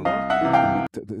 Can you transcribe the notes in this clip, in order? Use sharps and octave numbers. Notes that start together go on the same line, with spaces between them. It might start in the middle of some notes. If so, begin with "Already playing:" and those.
C2 D#5 F5
E5 F#5
C3 E3
F5 G5